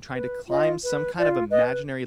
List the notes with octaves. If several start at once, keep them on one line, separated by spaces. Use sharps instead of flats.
B4
F4 D#5
B4
F4 D5
B4 D#5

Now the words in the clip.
trying to climb some kind of imaginary